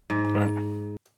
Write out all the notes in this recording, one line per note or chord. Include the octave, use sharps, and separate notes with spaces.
G#2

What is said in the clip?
Right.